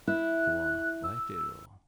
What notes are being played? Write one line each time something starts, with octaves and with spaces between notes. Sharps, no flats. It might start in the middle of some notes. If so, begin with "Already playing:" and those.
E4 F#6
E6